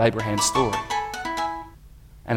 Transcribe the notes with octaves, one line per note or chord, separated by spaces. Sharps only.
E4
B5 D6
D5 A5 C#6
A5 C#6
A4 G#5 B5
F#5
E4
E5 G#5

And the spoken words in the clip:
Abraham's story. And